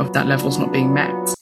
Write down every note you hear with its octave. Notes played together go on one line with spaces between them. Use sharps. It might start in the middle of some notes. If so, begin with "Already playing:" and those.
Already playing: A#2 F#3 B3
D4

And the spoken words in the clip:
of that level's not being met.